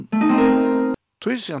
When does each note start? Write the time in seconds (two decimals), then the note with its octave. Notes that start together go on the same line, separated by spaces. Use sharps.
0.12 A3
0.21 D#4
0.29 C4
0.38 A#4